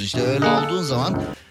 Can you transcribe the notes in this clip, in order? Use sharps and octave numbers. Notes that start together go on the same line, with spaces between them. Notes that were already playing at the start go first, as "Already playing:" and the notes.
A#1 G4
A#3 G#4 D#5 F#6 C#7
A4
E1
G1 C#2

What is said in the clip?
İşte öyle olduğun zaman